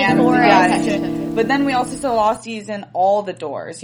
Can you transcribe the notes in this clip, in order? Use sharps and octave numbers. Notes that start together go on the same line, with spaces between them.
E3 A#3 D4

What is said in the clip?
lands. forest. Yeah, Okay, enchanted. But then we also saw last season all the doors.